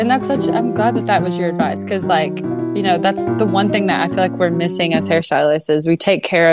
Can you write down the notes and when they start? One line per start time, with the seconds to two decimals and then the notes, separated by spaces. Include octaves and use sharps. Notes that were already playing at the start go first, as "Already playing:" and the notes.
Already playing: G#2
0.20 F#4
0.35 E3 G3
0.43 E4
0.49 F4
0.76 A#2
1.18 F3
1.60 G2
2.03 D#3 F#3
2.44 B2 E4
2.51 F4
2.59 E4
2.86 G3
3.17 F4
3.27 A#2 E4
3.48 E4
3.69 F#3 D#4
3.90 C#4
4.11 A#2
4.53 F#3
4.94 G2